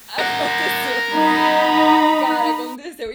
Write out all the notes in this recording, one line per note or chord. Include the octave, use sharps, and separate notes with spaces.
A#4 F#5
D#4 A#5 B5